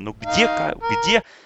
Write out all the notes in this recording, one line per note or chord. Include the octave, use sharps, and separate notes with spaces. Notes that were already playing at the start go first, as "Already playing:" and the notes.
D#4 F5
A#4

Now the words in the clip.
Но где, где